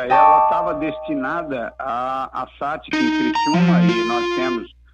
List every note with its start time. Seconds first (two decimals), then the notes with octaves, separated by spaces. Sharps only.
0.10 D#5 G5 A5 C#6 D6
2.93 D#4
3.35 A#5
3.54 F3
3.89 F4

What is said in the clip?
ela estava destinada a, a SATIC em Criciúma e nós temos